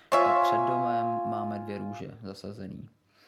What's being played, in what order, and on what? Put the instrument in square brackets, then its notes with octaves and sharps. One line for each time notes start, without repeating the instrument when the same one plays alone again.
[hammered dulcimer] F4 G#5 [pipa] C5 C#5 E5